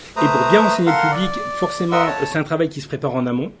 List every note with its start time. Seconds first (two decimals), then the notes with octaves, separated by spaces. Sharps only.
0.16 A3 B4 C5 A#5 D#6
0.86 A4 A#4 F5 F#5 C6
1.12 D5
1.92 F4 A#4 D#5 E5 F#5 E6
2.07 C#5 A5